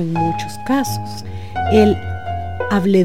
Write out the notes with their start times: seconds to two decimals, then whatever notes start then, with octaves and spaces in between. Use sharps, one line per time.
0.15 G#2 G#5
0.86 G#2
1.20 F#2
1.55 F2 F#5
1.66 F5
1.76 F#5
1.90 F#2
2.26 F2 F5
2.60 B4